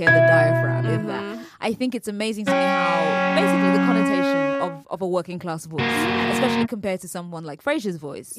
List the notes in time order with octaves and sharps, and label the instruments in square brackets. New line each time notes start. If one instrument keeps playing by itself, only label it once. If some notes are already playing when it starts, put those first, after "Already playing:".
[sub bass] B2 [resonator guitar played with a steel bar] E4 [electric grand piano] G#6
[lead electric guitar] F#3 G5 [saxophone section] C#4
[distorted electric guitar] A#3 F#4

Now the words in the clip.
hear the diaphragm in that. Mm-hmm. I think it's amazing to me how basically the connotation of, of a working class voice, Yeah. especially compared to someone like Frasier's voice.